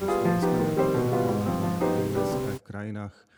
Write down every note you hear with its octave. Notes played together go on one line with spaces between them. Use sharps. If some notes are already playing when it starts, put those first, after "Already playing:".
Already playing: G3
B3 F4 G#4
F3
B3 D#4 G4
D#3
G3 C4 G4 C5
B2
G3 B3 F4
G#2
F3 C4
F3
B3 D#4 G4 C5
C3
G3 D4 G4 B4
C3